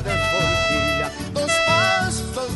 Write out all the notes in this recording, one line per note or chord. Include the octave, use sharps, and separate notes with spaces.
E5
E5